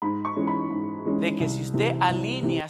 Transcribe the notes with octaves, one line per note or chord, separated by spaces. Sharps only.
G#2 B5
C#6
E3 G#3 C#4
B5
G#2
E3 G#3 C#4
C2
C3 E3
C2
C3 E3